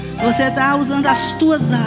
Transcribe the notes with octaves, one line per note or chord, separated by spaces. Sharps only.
E4 D5 F5 G#5
F4 D#5 F5 A#5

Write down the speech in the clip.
Você está usando as tuas